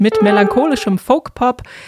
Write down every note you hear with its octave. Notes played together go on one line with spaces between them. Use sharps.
A4
G#4
G4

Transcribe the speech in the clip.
mit melancholischem Folk-Pop.